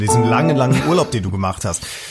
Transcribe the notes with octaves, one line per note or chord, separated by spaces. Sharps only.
B2 A4 A5
B2
D4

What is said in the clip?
diesem langen, langen Urlaub, den du gemacht hast.